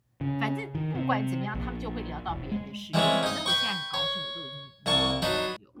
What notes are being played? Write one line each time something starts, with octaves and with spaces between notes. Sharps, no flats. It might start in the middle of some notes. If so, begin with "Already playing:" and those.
C#3
D#3
C3
A#1
E1
G#3
E3 G3 G#3 A#3 C4 C#4
D#4 D#5
B4 G5 C#6
C#5
C2 A#3 A5 C#6
F#3 D4 D#4 B4